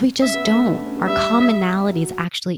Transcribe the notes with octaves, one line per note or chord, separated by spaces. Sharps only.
C#4 E5
B3
A3
A3
B3
D4
C#4
B3
G3 E5
F#3